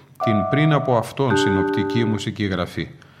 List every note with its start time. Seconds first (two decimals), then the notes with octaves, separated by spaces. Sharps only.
0.20 D#5 E5 F#5 D6
1.30 D4 G4 A5 D#6 F#6 G6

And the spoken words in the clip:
την πριν από αυτόν συνοπτική μουσική γραφή.